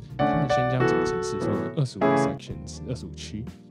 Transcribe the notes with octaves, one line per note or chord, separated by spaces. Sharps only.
D3 A3 C#4 D5 F#5
D5 F#5
E3 B3 F#4 A4
A2 E3 B3
C#3 E3 A3 C#4 E4 G#4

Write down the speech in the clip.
他们先将整个城市分为二十五个 sections，二十五区，